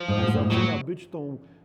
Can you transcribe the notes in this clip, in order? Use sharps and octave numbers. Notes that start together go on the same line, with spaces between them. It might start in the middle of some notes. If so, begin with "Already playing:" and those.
Already playing: F3
G#2
A2
G#2
A2
G#2
A2 F#3